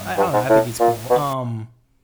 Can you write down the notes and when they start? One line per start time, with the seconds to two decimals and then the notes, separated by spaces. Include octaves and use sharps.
0.18 G2
0.33 G#2
0.49 A2
0.80 A#2
1.10 B2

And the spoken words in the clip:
I don't know. I think he's cool. Um,